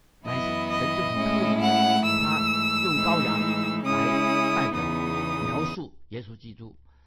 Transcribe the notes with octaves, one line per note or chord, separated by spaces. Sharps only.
F#2 E3 B3 E4 D#5
D#5
A2 G#3 C#4 E4
F#5
G#2 E3 A3 E6
A2 E3 G#3 D#4
C#3 G#3 C#4 E4 D#6
E2 C#3 E3 B3 D#4 D#6